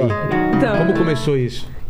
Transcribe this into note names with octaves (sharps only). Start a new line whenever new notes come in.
G#3
D#3 F#3 F#4
C#3
E3 G#3 E4
A3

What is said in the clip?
aí? Então, Como começou isso?